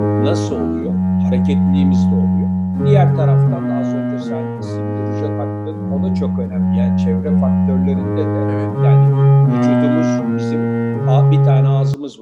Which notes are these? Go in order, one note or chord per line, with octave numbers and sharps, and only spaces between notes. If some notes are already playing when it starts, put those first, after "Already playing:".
Already playing: G#2
E2
F#2
C#3
C#3
B2
A#2
G#2
F#2
F#2
F#2
G#2
C#3
C#3
B2
A#2
C#3